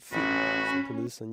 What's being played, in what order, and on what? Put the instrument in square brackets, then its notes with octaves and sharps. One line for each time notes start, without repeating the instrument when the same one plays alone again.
[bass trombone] A1 [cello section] C#4 [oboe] F#4 [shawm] B5